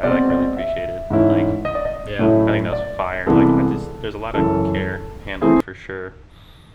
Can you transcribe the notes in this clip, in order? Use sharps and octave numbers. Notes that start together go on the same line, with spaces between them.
B2 G#3 C4 D5
D5
E5
G#2 E3 A3 C#4 E4
D#5
D5
D#5
A2 F#3 A3 C#4 E4
D5
C2 C3 E3 G#3 B3 A4
F#2 C#3 E3 G#3 A4
E3 A3 C4 E4 G#4